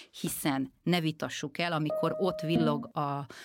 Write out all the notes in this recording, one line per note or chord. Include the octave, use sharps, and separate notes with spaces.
D#5
A#3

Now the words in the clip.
hiszen ne vitassuk el, amikor ott villog a,